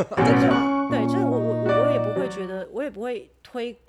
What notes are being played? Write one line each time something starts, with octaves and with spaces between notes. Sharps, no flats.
A1 B2 F#3 B3 C#4 G#4
C#4 C#6 F#6
A#2 C#4
D#4
F#4 D5
F#3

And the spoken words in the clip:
真的吗？对，就是我我我我也不会觉得，我也不会推。